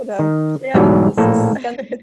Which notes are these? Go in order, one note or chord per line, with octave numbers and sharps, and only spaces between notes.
D#3
E2 G#2 B2 E3 F#3 G3
A#1 A2 A#3 A4